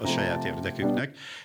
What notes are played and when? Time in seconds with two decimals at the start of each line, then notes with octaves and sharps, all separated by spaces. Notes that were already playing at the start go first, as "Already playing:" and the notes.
0.04 C3 F3 A3 A#5
0.17 A5
0.31 A5
0.82 B2 G3 B3 D4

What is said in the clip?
a saját érdeküknek.